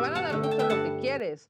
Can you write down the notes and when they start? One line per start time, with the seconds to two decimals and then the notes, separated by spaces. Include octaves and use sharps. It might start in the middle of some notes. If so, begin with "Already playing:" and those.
Already playing: E2 G2 B2 E5
0.15 F#5 A5
0.30 D3 A3
0.43 G5
0.51 A5
0.59 E5 G5
0.70 G2 F#5 A5